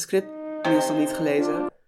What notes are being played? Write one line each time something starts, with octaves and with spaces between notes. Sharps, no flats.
D#4
C3 C5
D4 F4